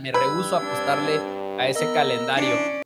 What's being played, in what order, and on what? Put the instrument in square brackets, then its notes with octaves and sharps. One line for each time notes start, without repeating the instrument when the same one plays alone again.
[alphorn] G2 [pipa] B4 [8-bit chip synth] E6 G#6
[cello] C4 D4
[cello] B3 [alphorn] A#4 [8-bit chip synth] D#5 E6
[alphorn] E3 [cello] C#4 D5 [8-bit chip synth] D4 C7 C#7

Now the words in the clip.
Me rehuso a apostarle a ese calendario.